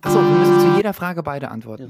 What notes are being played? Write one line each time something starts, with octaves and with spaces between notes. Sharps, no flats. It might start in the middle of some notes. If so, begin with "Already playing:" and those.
D3 G3 F4